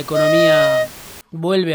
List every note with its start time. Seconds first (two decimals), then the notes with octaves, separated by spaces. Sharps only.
0.14 D#5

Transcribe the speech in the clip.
economía vuelve